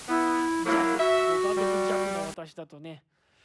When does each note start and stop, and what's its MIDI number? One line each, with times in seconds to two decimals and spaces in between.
0.08 0.43 59
0.08 0.62 64
0.65 0.94 54
0.65 0.94 58
0.65 0.96 64
0.98 2.02 66
0.98 1.36 76
1.56 2.28 55